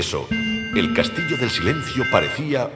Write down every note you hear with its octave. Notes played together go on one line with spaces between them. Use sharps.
A3 G6 C7 F7
A#3 E6
G6 C7 F7
E6
G6 C7 F7